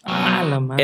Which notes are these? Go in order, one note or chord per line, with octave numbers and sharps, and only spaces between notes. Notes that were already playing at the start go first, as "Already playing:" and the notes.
F#3 B3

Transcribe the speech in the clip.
Ah, la madre.